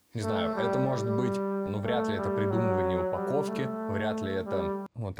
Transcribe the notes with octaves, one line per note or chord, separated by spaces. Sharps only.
A3
G3
G3
A3
G3
F#3
G3
A3
G3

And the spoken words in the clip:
Не знаю, это может быть, ну вряд ли это придумывание упаковки, вряд ли это вот